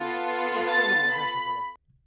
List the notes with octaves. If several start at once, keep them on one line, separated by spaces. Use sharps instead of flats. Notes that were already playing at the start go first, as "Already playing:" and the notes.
Already playing: B3 F4 A4
A6
B5